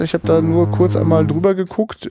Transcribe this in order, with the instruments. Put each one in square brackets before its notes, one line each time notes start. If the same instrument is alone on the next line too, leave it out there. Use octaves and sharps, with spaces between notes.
[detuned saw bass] G#2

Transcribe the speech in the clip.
Ich habe da nur kurz einmal drüber geguckt.